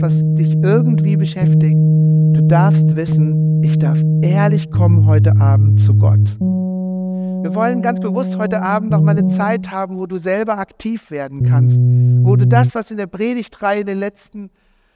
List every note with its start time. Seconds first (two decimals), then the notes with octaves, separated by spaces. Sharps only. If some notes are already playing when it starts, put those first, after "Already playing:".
Already playing: D#3
1.41 D#3
3.08 D#3
4.74 G#2
6.41 F#3
8.90 D#3
9.18 F#3
11.40 B2